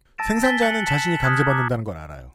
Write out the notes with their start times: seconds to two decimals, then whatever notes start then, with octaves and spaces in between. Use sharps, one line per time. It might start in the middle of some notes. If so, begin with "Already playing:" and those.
0.18 A5 E6 A6 A#6 D7 E7
0.43 G#5 A6 B6 G7
0.62 F#6 C#7 F#7
0.87 A5 B6 E7 F#7
1.23 D#6 F6 F#6 G#6 B6
1.47 A#5 D6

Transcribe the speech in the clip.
생산자는 자신이 강제받는다는 걸 알아요.